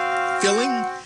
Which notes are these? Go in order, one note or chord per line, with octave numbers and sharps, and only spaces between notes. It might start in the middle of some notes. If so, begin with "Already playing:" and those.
Already playing: C4 F#4 F5
F#5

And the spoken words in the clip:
filling,